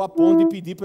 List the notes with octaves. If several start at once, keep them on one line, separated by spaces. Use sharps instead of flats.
E4